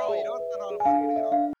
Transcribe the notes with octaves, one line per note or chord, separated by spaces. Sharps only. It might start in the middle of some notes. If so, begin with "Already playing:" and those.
Already playing: D5 E5
G#4
G#4
B4
D5
G#4
G#5
D4 F5
A4
D5 E5
D4 F5